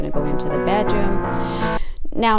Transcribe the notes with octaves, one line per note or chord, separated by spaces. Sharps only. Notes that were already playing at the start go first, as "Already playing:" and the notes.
Already playing: D#5
B2 F#3 B3
B2 F#3 B3 C#5
C2 A#2 F3 C5
C2 A#2 F3
E3 A3